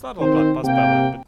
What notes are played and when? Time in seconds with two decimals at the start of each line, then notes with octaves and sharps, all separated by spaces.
0.20 D#3 C4 C5
0.64 C3 A#3 G5